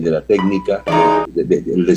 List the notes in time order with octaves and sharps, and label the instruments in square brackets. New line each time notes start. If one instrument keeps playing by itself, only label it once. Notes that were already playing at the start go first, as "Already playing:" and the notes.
[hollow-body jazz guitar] B5
[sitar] E3 G#3 D#4 [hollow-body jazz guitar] D5 A#5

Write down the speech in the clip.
de la técnica, eh, del